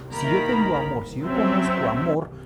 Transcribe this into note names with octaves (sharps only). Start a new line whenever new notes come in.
D#3 A#3 A#4 A#5 B5
F#3 C4 C#4 E5